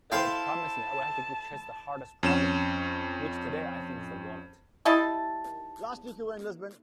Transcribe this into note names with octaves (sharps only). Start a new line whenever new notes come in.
E4 A4 C5 F5 G5 A5 C6
F2 C#4 E7
G3 E4 D#5 A5